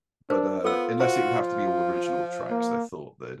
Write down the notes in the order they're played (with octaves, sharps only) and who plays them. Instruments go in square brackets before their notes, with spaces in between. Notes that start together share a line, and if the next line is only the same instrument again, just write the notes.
[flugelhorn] D4 [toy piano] A#4 C5
[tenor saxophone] B3 [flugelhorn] F4 [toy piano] A4 E6
[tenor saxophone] F#4 [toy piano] C5 A#5
[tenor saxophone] F3
[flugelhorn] A#3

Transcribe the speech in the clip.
but uh, unless it would have to be all original tracks, I thought that.